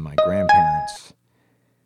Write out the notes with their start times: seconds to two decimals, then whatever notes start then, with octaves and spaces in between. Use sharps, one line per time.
0.18 D#5
0.49 G#5